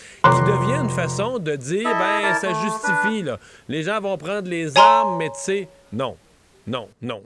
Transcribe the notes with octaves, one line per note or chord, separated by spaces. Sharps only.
F1 C#5 A#5 C6 D6 F#6
E4 A4 D#5 E5
E4 A#4 D5 A5
A3
D4 B4
C#5 G#5 A#5 C6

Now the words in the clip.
qui devient une façon de dire ben ça justifie là. Les gens vont prendre les armes, mais tu sais, non. Non, non.